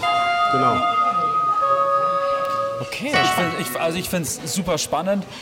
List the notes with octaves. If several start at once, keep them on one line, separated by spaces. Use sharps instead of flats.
F5 D#6
C#5
F#4 E5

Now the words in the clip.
Genau. Genau. Okay, Ich find, ich, also ich finde es super spannend.